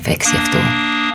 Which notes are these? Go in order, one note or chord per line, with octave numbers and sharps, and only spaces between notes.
A#3 D4 D#6